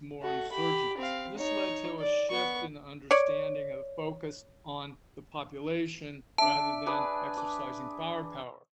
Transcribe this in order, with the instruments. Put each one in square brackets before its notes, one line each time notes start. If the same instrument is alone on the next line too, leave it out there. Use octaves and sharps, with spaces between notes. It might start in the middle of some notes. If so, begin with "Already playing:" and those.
[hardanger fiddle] A3 F#4
G4 B5
C4 F5
D#4 C#5
D5
B3 C#6
[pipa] C#5 D5
[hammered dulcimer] D4 E5 [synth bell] A5
[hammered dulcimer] D4 G#4 B4
D6